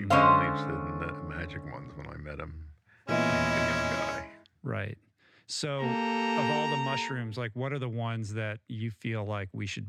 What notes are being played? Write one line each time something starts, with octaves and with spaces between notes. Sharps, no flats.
D3 G#3 C#4 F4 C5 F5
A#2 E3 G#3 B3 C#4 E4 D#5
A#3 G4 A4 A#5